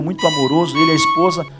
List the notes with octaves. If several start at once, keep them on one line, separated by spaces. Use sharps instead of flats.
B5
C#6